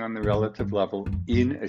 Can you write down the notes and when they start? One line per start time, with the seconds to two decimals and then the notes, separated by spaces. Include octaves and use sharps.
0.23 A#2
0.33 G#2
0.59 G2
1.06 G2
1.12 F2
1.32 G2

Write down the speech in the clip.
on the relative level in a